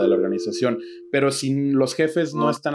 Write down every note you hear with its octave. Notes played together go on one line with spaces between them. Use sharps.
F4 A4
A#3 F4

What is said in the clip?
de la organización. Pero si los jefes no están